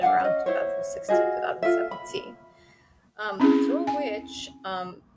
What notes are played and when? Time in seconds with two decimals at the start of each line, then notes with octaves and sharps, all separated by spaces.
0.01 D4 F5 F#5 G#5
0.20 C#4 D#5
0.46 E4 C5 C#5
1.09 F4 F#4 G#4 D#5
1.63 F4 A4 E5
1.91 B5
3.40 C4 C#4 E4 G#4
3.87 G#5